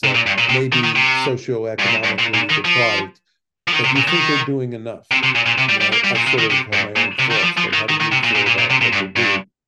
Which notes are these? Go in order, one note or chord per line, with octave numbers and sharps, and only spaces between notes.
C3
A#2
G2
A#2
C3
D#3
D#3
C3
G2
A#2
G2
A#2
A#2
D#3
F3
F3
D#3
C3
A#2
D#3
C3
C3
A#2
A#2
C3
G3
G3
A#3
G3
A#2
C3
D#3
C3
G2
A#2
C3
D#3
G3
F3
F3
D#3
D#3
D#3
C3
A#2
A#2
A#2
A#2
C3
A#2
G2
G2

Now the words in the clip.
that may be socioeconomically deprived. But do you think they're doing enough? I mean, I, I sort of have my own thoughts, but how do you feel about what they're doing?